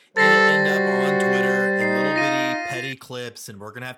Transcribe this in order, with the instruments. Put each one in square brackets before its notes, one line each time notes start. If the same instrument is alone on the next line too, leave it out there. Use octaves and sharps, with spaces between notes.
[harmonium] G3 C5 [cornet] A4 [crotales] A6 A#6 C7
[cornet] F#4
[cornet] D#4 [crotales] C7
[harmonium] F4 [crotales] A#6 D#7